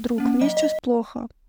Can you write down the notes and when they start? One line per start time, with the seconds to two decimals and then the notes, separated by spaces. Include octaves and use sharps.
0.18 A#3 C#4
0.41 F#3 D#5
0.57 D#5